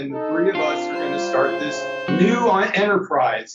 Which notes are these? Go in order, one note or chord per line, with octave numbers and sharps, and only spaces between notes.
D#4 A4
C2 C3 D4 F4
G3 C5
D2 A2 C#3
F#3 B3 F#4